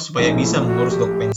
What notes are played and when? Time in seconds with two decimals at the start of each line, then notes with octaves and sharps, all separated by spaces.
0.19 A#1 A#2 F3 A3 C#4 D#4
0.42 E4
0.60 F4
0.66 F#4
0.90 G4